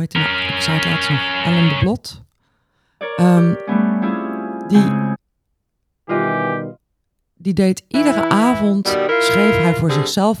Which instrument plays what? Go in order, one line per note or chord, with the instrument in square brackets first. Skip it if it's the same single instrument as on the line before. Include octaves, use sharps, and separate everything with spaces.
[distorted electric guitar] C#4 A#4
[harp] A#4 C#5 D5
G4
G3 A3 B3 C#4
C4 C#4 E4 F4 G#4
C#3 G#3 C4 G#4
[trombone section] B2 D#3 G3 [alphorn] E3 [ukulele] F4 B4 D#5 [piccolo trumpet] G4
[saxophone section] E3 E4
B2 D#3 G3
E4 F4 A#4
D3 G3 C4 G#4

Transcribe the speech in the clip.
heet hij nou? Ik zei het laatst nog, Ellen de Blot. Um, die, die deed iedere avond, schreef hij voor zichzelf